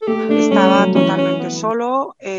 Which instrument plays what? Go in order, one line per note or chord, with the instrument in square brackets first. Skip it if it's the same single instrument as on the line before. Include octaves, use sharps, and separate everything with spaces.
[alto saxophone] A4
[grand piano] A3 [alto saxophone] G4
[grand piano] A3 [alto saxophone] D4
[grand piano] G3 [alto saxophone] C#4
[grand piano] F#3
[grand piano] E3 [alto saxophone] C#4
[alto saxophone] C#4
B3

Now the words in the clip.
estaba totalmente solo,